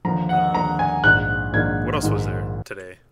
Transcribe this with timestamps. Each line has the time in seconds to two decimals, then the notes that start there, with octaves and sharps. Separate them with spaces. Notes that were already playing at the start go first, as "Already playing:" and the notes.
0.05 D#2 D3 F3 A#5
0.29 F#5
0.54 D#2 D3 F3 A#5
0.79 G#5
1.03 A#1 G#2 D#3 A#3 D4 F#6
1.53 A#1 G#2 D#3 A#3 D4 G#6
2.02 A#1 G#2 D#3 G#3